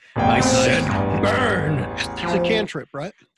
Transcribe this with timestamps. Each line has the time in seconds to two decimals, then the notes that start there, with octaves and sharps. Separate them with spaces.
0.16 A1 E2 G5
0.38 C4
0.87 G2
2.23 F3